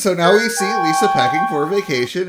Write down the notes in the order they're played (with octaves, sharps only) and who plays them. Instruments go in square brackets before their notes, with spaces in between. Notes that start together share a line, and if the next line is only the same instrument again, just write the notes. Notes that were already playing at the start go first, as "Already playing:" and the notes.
[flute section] A#4 F#6 G#6
[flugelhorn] G5 [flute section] G#5 C#6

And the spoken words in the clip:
so now we see Lisa packing for a vacation,